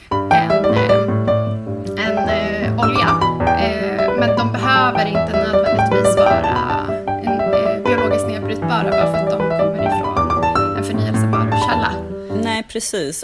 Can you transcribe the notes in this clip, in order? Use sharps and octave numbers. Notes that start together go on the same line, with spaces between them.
G2 B5
E3 G5
G3 E5
D5
A2
B4
G3 D5
A2
A2 D5
A2
G2
G3
G3 E5
G5
E2 E5
G3
A2
G2 E6
D6
E3
D6
B2 B5
E2
G5
G3
G3
G3 E5
B4
A2 D5
D5
A2 B5
G3
D6
G3 A5
E3 G5
E2 E5
G3 E5
G3 D5
E5
A2
G5
G3 B4
D5
G3
D5
G5
E2 E5
A5
B2
B5
G2 A5
G3 E5
G2 G5
G3 G5
E5
G3
D5
G3 E5
G2 B4
B4
G2
D5
G2
G2
E3
G3
E5
E3 D5
E5
G3
D5
E3 B4
E5
G3 D5
G2 E5
G5
A5
G3
B5
E2 D6
D6
E2
A5
G2 E6
G2
A2
A2
G2 D6
G2 A5
B5
E2 A5
G3
G3
G2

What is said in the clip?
än än eh, olja. Eh, men de behöver inte nödvändigtvis vara en, eh, biologiskt nedbrytbara bara för att de kommer ifrån en förnyelsebar källa. Nej, precis.